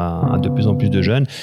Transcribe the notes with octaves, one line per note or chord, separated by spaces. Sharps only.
C#3 B3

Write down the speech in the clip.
à, de plus en plus de jeunes.